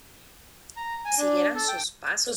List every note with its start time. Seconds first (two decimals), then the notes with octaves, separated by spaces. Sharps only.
0.76 A#5
1.05 G#5
1.18 D4
1.55 A4
1.68 G5